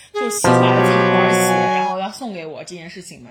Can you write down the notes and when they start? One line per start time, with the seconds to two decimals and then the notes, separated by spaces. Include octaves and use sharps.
0.14 G#4
0.44 B2 F3 G4
0.77 F#3
1.48 G#5